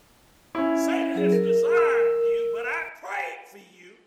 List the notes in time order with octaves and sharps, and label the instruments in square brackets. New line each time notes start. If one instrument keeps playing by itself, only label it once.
[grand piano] C#4 E4
[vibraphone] F#3 G#4
A#4
[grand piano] E6